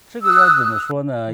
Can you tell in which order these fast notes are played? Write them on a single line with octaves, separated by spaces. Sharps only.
E6 D#6 F#6